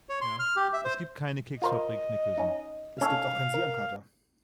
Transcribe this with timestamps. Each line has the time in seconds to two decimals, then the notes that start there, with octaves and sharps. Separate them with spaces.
0.09 C#5
0.21 C6
0.39 F6
0.56 G4
0.73 E5
0.85 C5
1.62 F4 A#4 C5 D#5
2.38 C#4 D#4
3.01 C#4 D#4 A4 F5
3.54 A#4